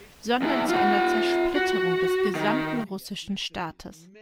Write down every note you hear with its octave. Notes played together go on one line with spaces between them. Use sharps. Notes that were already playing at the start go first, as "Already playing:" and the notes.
E2 E4
F4 F#5
F#4
D#3